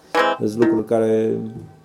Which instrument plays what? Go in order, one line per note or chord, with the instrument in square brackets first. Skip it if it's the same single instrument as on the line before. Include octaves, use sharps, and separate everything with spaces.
[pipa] E3 G#3 C4
[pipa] D#3 [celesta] E4